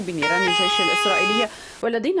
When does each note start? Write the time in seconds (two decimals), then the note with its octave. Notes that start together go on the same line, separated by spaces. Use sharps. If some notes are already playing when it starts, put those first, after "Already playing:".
0.23 A#4
0.48 G#4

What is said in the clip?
بنيران الجيش الإسرائيلي. والذين